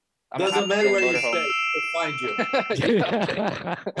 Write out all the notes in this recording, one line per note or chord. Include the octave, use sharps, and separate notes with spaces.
F7
C7
E7
D7
E6
E6